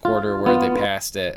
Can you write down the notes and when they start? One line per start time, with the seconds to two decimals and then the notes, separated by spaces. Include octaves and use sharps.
0.05 F4
0.46 B3 F4